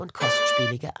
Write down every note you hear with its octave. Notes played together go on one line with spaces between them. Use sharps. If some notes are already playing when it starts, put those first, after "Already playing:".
D5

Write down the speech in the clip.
und kostspielige